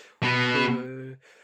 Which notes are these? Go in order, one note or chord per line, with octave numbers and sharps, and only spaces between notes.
B2 B3